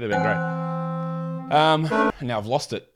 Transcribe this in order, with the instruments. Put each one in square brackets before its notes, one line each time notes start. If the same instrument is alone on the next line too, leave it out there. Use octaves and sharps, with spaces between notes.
[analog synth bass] E3 [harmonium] C4 [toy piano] C5 F#5 G#5
[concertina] A3 B4 [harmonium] C#4 D4 A#4